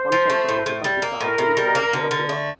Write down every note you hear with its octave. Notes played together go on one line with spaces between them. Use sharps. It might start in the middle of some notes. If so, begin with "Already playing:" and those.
Already playing: C5
F3
A3
A2
A2
G3
A#3
A2 A#4
A2
G3
A#3
D3
D3
A3